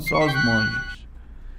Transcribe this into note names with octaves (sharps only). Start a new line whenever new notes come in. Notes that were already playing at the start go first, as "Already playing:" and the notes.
C7
C#6
B6
G5
F#6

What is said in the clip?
só aos monges.